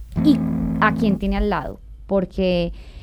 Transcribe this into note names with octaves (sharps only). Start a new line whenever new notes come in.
F2 E3 A3 C4